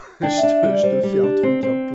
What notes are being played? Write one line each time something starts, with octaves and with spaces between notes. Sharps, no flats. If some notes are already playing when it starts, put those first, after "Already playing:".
D4 G5
E5
D4
E5
G3
D5
G3 C5
G3
G4
D4
C4
C4